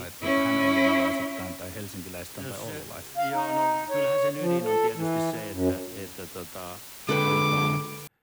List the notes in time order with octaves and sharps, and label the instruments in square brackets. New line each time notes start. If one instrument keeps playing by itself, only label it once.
[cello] C#4 E4
[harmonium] F5
D#4
C#5
F3
A4
E3
F#2
[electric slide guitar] D3 G#3 [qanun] A4 B4 G5 [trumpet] D6